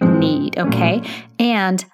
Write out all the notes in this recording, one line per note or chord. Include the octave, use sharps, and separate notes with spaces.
G#2 F3 G#3 C4
A#2 F#3 A3 C#4